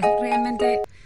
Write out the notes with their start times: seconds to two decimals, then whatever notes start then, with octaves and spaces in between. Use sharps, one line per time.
0.02 G#4 D#5 F#5 G#5
0.32 G#5
0.59 G#4 D#5 F#5